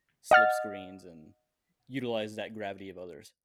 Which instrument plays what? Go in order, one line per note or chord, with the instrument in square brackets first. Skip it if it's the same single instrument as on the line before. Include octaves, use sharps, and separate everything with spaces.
[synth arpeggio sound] D#5 F#5 F6 A6